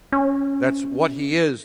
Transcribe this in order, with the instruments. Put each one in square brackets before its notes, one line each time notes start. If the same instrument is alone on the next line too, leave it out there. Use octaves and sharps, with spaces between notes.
[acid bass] C#4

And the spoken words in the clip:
That's what He is.